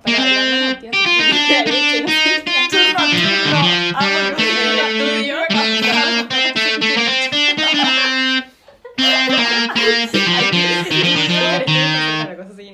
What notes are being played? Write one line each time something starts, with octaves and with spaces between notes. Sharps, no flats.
A#3
C4
G4
F4
D#4
D4
D#4
D4
D#4
F4
D#4
D4
F3
G3
D3
D#3
F3
G3
A3
G3
A3
A3
A#3
C4
A3
A3
A#3
C4
D4
D#4
D4
C4
C4
C4
A#3
A#3
G3
F3
G3
F3
D#3
F3
D#3
F3
D#3